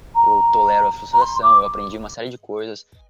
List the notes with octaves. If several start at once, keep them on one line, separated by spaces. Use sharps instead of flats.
A#5
A#5
C6
D6